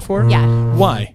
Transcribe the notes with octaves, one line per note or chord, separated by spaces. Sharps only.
A#2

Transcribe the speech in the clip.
for? Yeah. Why?